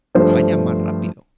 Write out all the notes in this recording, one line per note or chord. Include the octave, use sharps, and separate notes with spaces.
G2 F3 A3 C5